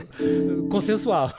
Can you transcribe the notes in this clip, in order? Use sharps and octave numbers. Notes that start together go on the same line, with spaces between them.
F2 C#3 A3 D#4 A4